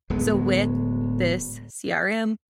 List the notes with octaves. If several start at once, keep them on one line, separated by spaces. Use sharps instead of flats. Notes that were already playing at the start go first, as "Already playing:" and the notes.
D1 D2 G#3 B3